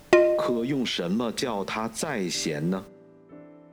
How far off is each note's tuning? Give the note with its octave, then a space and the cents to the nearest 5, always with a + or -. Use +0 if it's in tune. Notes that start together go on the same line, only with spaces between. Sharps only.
F4 +0 D#5 -20